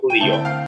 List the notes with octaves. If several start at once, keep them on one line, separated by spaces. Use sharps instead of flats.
G5
D3 A3 C4 E4 A5
G5
F5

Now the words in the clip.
judío.